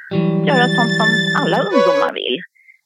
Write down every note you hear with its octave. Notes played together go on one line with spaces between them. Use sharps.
E3 F#3 G3
A6
B4 C#5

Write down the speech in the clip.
Göra sånt som alla ungdomar vill.